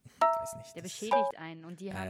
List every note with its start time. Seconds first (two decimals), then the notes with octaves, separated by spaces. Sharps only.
0.21 E5 A#5 E6
1.11 C#5 G#5 B5